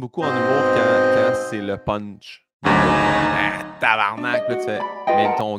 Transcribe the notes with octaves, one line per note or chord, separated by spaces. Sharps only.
G#2 B2 C4 C5 D#5
G#1 D2 C#3 F#3 D#4
D4
D#5
F#4
D5 B5
F4 B4 D#5 G5
A#4 F#5 A5 A#5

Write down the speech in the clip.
beaucoup en humour quand, quand c'est le punch de quelqu'un. Comme Ah, tabarnak! Là, tu fais, mais ton